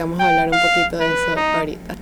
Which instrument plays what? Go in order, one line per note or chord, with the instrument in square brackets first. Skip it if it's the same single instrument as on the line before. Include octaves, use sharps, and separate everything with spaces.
[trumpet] G5
F5
B4
D#4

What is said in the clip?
vamos a hablar un poquito de eso ahorita.